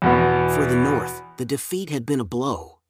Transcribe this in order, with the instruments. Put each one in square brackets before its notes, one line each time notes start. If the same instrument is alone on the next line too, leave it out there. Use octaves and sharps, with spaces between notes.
[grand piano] E2 B2 B3